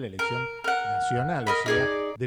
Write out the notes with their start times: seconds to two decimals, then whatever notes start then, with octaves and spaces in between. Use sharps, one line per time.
0.19 A#4
0.64 A#4 F#5
1.47 A#4 D#5 B5
1.66 D#4 G#4 D5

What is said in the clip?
la elección nacional, o sea, de